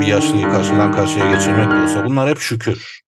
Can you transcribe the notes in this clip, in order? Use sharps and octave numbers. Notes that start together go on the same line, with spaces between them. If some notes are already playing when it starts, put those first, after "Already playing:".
Already playing: D3
D#3
G2
D#3
D#3
G2
G#6
D#3
D#3 F6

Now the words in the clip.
bir yaşlıyı karşıdan karşıya geçirmek de olsa bunlar hep şükür.